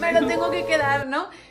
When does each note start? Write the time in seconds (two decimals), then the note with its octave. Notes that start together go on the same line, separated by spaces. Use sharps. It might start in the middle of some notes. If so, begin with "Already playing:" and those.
0.14 A#2 A3 A4
0.25 A#4
0.37 C#5
0.48 A#2 A3
0.82 A#2 A3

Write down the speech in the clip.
Me lo tengo que quedar, ¿no?